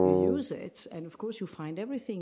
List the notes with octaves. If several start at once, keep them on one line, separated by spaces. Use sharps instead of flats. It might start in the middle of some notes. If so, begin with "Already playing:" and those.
Already playing: F#2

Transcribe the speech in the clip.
You use it. And of course, you find everything.